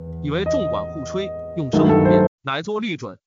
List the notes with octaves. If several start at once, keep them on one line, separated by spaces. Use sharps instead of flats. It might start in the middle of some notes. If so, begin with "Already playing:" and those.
Already playing: E2
D#5
G2 D#3 F#3 A3
A4
C5